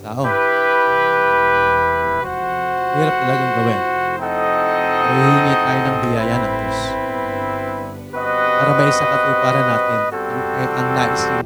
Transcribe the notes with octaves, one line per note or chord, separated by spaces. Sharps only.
E4 G4 B4
F#4 C5 F#5
C4 D#4 A4 D#5 F#5
C4 E4 B4
C4 F#4 B4 D#5
G3 C4 F#4 A4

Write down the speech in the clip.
tao. Mahirap talagang gawin. Pero hihingi tayo ng biyaya ng Diyos. Para may sa katuparan natin ang, ang nais niyang